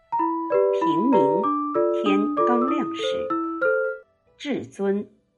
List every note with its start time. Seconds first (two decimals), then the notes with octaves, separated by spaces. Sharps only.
0.12 A#5
0.19 E4 B5
0.50 G4 B4 D5
0.81 E4 B5
1.12 G4 B4 D5 A#5
1.44 D4 D6
1.74 F4 A4 D5 E6
2.06 D4 D#6
2.37 F4 A4 D5 D6
2.62 E6
2.68 E4 D#6
2.99 A4 C5
3.30 E4 E6
3.61 A4 C5 F6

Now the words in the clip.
平明，天刚亮时。至尊，